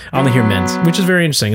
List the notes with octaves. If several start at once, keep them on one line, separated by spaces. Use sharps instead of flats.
F#3 B3